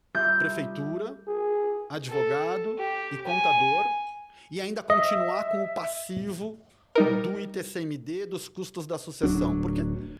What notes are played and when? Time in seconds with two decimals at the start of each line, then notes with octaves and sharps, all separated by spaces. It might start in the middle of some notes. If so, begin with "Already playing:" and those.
0.15 G3 F4 E5 G6
1.28 G#4
2.09 A4
2.78 G4
3.27 G#5
4.90 D#5 E5
6.95 G3 D#4 A#4
9.23 D1 G1 F#3 D4